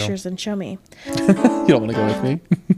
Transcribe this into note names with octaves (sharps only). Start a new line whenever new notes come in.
C#4 E4
G#3 A3 C#4 D4 E4
G3 A3 C4 A4